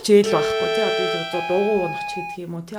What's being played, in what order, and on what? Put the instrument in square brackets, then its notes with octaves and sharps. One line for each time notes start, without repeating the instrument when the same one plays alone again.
[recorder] A4 [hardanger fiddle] E5 G5
[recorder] G#5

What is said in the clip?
ч ээл байхгүй тий. Одоо дугуй унах ч гэдэг юм уу тий.